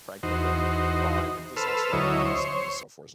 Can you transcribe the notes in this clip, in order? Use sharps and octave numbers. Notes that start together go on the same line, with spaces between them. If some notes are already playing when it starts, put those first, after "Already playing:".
E2 D#4 F#4 C5
A4 B4 C5 E6 F6
D2 F#3 E4 C#5 D#5
C5 C#5